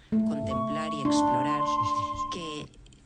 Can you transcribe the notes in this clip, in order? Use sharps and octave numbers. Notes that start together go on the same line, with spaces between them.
A3
C#6
D4 C6